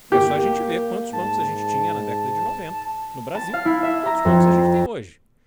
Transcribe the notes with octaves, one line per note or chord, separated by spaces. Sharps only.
A#3 G4
G#2 A5
A5
F5
E4
E5
A#5
F2